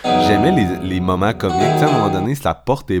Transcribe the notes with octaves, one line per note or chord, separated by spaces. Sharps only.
E2 C#3 F#3 B3 D#4
F#4
D#2 D#3 F#3 E4 G#4
E4 G#4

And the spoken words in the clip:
j'aimais les, les moments comiques, tu sais, à un moment donné, si la porte est